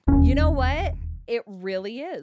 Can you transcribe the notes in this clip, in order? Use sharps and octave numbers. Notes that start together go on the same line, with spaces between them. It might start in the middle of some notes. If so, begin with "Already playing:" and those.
E1 D#2 C#4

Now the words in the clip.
You know what? It really is.